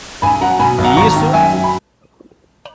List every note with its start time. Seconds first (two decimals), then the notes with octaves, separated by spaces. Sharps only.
0.22 B1 G#5 B5
0.41 F#3 F#5 A#5
0.59 B2 G#5 B5
0.78 B1
0.84 F#5 A#5
0.97 G#1 A#5 C#6
1.16 D#3
1.33 F#2 E5 G#5
1.53 F#3
1.64 B5